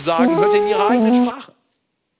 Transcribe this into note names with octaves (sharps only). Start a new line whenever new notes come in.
B3
E4
G#4
A4
G#4
B3
A3
B3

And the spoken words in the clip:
sagen hörte in ihrer eigenen Sprache.